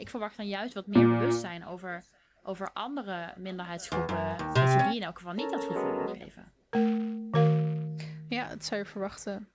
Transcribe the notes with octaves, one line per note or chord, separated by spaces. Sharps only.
A#2
E2
F#2
D#2
C3
C#4
C#4 A4 A#4
F#3 G#3 B3
A3 A#4
D#3 F#4 A#4 F5